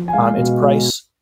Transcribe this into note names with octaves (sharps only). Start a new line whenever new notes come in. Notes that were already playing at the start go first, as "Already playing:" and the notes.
Already playing: F3
G#5
G#3 F5
B2
G#3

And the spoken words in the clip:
Um, it's price,